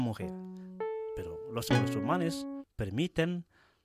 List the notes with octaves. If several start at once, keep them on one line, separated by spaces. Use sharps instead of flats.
F#3
A4
B2 C#4 B4 G#5